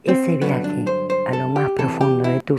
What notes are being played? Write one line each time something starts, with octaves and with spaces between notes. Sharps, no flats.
C4
G2 D3 F#3 B3
D4
C5
C5
A4
G4
E2 C3 E3 A4
G4
E4